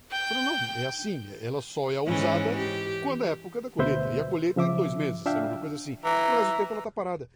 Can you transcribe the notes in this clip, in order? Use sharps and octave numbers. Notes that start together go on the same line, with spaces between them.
G5 G6
G#2 E3 C#4
G4
D2 B2 B4 C5 E5 G6
C#3 F3 E5 D6
D4 F4 E5 F5 G5
E3 A#5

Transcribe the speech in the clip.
Falei, não, é assim, ela só é usada quando é a época da colheita. E a colheita é dois meses, é uma coisa assim. O resto do tempo ela está parada.